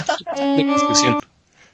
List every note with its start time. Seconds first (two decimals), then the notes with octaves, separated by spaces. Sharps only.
0.34 C#4
0.68 D4